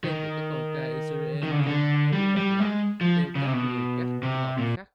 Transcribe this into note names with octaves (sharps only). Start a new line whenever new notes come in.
D#3
D#3
D3
C#3
D3
G3
G3
G#3
F3
C#3
C3
B2
C3
A#2